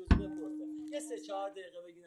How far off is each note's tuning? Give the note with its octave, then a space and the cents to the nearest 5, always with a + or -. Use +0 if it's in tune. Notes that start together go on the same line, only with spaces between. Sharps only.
D#4 -30